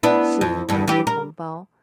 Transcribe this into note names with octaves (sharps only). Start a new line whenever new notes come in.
B3 D4 E4
F2
E2 G2
E3 G4
A#4